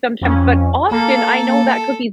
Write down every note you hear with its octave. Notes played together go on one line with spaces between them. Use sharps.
F2 C#4
A#3 A4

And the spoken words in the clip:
sometimes, but often I know that cookie's